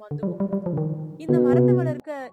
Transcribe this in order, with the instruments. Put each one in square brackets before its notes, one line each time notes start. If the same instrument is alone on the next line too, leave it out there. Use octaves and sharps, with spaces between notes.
[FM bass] D3
G3
F3
G3
G3
F3
D3
D#3
[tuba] B2 [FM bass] D3
[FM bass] C3